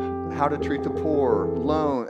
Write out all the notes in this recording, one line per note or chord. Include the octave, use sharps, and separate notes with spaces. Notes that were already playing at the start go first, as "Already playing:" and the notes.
Already playing: F2 G4
E3
F2 G#4
G4
G4
F2 G#4
G#4
E3 A4
F2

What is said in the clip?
how to treat the poor, loan.